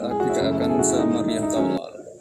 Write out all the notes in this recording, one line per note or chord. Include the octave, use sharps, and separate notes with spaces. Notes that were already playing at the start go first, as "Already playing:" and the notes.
Already playing: A2 G#3
G#4
F#4
E4
F#2 C#3 E3 A3
A4
G#4
F#4
E4
A2 G#3 D#4
E4
D#4
D#3 F#3 A3 C#4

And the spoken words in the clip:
tidak akan semeriah tahun lalu.